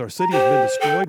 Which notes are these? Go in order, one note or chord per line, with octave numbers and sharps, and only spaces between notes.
A#5
G4 C5
A4 G5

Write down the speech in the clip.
Our city has been destroyed.